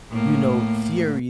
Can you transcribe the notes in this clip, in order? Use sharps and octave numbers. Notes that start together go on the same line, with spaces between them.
A2 A#3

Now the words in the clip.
you know, Fury.